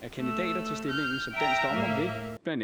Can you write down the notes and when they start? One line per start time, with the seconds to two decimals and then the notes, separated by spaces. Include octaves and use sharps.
0.17 A3 E6
0.89 F6 G6
1.34 E5 G5 A#5 F6
1.73 A2 A#3